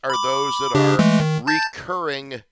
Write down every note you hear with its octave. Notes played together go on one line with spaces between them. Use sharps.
B5 D6
C#3 D4 G4
E3 G#3 A3
D#3
A5 G6 A6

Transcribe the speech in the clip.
are those that are recurring